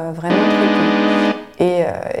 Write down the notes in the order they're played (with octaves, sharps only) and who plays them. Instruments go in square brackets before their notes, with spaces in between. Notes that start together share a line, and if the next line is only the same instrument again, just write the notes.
[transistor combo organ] G#3 B3 D4 D#4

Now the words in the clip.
vraiment très peu. Et,